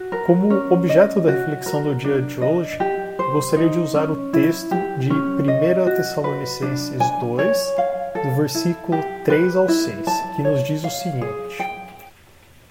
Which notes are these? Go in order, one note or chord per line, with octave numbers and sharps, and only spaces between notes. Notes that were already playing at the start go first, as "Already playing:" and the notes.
Already playing: F#4
A#4
C#4
D#5
F#4
A#4
D4
D#5
G4
C5
D#4
C#4
E4
G4
C#4
D#5
F#4
B4
D4
G#5
C#5
F5
A4
E4
G4
B4
E4
A5
C#5
F5
G#4
G5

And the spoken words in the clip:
Como objeto da reflexão do dia de hoje, eu gostaria de usar o texto de 1 Tessalonicenses 2, do versículo 3 ao 6, que nos diz o seguinte: